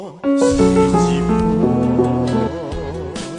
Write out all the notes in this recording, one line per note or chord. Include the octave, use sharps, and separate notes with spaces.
C#4
B4
F#2 A4
A4
F3 G#4
A3
B2
B2
A3